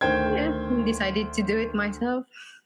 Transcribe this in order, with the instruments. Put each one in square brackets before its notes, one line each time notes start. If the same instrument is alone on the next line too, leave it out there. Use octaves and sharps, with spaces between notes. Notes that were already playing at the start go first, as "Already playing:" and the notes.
[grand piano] D2 D#3 C5 G5 G#6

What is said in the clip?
yeah decided to do it myself.